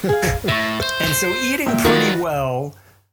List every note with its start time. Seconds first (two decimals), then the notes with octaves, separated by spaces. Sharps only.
0.09 G#4 F5
0.48 A2 E5 C#6
0.82 C5
1.66 A#2 E5 G5
1.85 D#3 F4 F#4 A#4 B4 D5 D#5